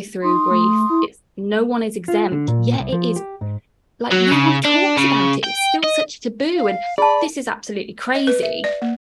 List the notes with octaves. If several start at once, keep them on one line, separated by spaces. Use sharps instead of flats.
D#4 C6 D#6
A3
E4
F4
D3
A#2
C2
F3
G4
G#2
F#3
C#3
D4
C#3
G5
D#5
F5
G#4 D5 A5 B5
D#5
B4
E5
D5
A#3